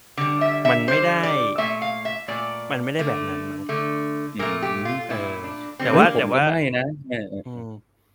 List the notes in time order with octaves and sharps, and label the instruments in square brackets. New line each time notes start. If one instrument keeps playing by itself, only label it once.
[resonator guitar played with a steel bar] D3 G3
E5
E5
D3 G3 C5
D5
A#2 A3 E5
F5
E5
A#2 A3 D5
D3 A3
D3 A3
A#2 A3 A#4
G4
F4
A#2 A3 E4
D4
D3 G3 C4
A#3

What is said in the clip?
มันไม่ได้มันไม่ได้แบบนั้นมั้งอืมเออแต่ว่าเฮ้ยผมแต่ว่าก็ไม่นะเออเอออืม